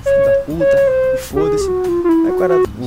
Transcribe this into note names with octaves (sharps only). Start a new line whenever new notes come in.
C#5
C#5
C5
G4
G#4
G4
F#4
F4
F4
E4
F#4
F#4